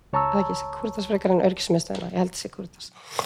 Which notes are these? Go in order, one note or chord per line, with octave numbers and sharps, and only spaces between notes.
C#2 C#5 A5 A#5 C#6 E6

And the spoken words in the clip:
Eða ekki Securitas frekar en örgismiðstöðina ég held Securitas.